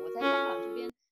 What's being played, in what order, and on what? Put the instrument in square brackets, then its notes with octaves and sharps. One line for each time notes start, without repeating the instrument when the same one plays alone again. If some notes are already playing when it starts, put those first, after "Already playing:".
Already playing: [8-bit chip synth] F#4 A#4
[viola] C#4 [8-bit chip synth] F4 A4